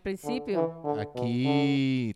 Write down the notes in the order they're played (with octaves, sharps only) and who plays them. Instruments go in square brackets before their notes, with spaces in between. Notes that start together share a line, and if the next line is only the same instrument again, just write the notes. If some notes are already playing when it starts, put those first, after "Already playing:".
[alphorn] D3
E3
D3
B2
D3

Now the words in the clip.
principio. Aquí,